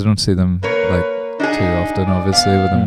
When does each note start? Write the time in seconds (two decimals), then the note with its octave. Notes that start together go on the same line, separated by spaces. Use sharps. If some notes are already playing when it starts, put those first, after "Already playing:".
0.63 A#3 A#4 B4 C#5
1.40 D4 D#4 F#4 G#4
2.07 D5
2.32 B3 F5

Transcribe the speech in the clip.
I don't see them like too often, obviously, with them